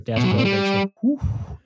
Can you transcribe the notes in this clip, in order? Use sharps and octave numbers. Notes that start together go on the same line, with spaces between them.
B2
F#3
G#2
C4
G3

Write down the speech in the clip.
deres quarterbacks, så uh,